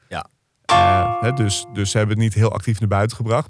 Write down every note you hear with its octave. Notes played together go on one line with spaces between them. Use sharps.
F4 A5 C#6 D6